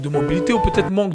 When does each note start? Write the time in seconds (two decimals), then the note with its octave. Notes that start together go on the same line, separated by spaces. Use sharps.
0.14 D3
0.28 B4
0.56 A5
0.73 G1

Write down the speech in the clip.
de mobilité ou peut-être manque